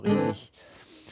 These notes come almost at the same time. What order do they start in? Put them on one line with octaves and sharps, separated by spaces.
G#3 D3 D4 C4 E3